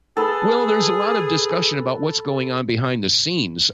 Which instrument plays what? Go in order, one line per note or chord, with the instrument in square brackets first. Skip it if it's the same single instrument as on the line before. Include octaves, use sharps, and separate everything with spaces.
[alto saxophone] G#4 [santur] A4 B4 A5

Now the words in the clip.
Well, there's a lot of discussion about what's going on behind the scenes.